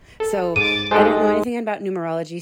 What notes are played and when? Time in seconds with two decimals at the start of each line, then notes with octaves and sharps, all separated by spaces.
0.20 A4
0.56 G#2 D6 A6 D#7
0.91 G#2 G#3 G4 A4 C5 D#5